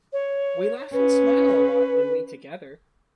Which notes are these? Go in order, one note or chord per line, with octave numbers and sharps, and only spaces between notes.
C#5
C#4 B4